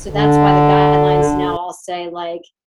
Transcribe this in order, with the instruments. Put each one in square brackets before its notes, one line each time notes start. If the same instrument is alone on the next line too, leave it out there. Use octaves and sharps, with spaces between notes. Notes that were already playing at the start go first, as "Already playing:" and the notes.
[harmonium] D3